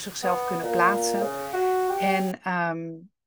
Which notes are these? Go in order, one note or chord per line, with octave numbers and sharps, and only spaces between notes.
B3
A#2
C#3
F#4
G4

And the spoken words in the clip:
zichzelf kunnen plaatsen. En ehm,